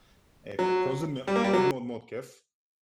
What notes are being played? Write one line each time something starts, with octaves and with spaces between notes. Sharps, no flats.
F#3
G3
A#3
G3
F#3